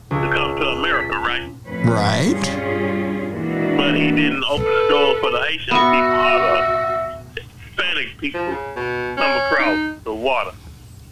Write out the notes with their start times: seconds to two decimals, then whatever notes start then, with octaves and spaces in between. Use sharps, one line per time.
0.11 C#2
0.94 B6
1.67 F2 A2 C#4 B4
2.21 G2 G3 C#4 F4 G#4
3.30 E3 G#3 A#3 B3 D4 F#4
4.57 A4 B4
5.71 B3 F#4 E5 C#6
8.34 F3
8.51 C#3
8.76 B2
9.17 C#4
9.59 D#4